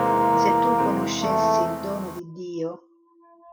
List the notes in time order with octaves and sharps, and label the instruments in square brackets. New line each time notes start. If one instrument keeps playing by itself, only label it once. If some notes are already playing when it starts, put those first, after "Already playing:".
Already playing: [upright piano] E2 C3 E3 G#3 C4 [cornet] A#3
[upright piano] E2
C3 E3 G#3 C4
[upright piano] E2 [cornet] A3